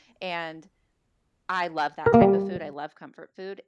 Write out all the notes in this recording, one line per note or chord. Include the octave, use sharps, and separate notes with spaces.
A#4
A#3
G3